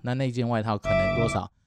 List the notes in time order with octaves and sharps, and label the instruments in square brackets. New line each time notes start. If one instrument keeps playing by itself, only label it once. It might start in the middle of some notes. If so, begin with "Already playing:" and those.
[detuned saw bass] F#1 [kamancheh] E5 D6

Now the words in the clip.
那那件外套可能多少。